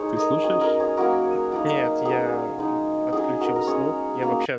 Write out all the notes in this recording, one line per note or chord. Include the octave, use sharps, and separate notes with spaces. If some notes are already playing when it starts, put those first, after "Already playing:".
Already playing: G#3 D#4 G#4 C#5
A#4 D#5
F#3 C#4 G#4 C#5
A#4 D#5
G#4 C#5
F#3 A#3 C#4 F#4 A#4
F#3 A#3 D#4
F#3 C#4 G#4
G#3 D#4
F#3 C#4 G#4
F#4 A#4
A#4
G#3 C#4 G#4 C#5
F#3 A#3 C#4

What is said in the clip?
ты слушаешь? Нет, я отключил слух. Я вообще